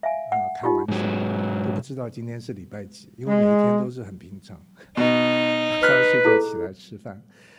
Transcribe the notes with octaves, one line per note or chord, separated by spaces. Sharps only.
E5 F5 G#5
F#5
D#4 F4 G4
G#2 F#3
G#3
B2 D#4
B4 F6 F#6
E4 G#4 A4